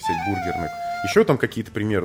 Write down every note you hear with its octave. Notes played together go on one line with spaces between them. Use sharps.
A5
G#5
F#5
G5
F#5
F5
F#5
F5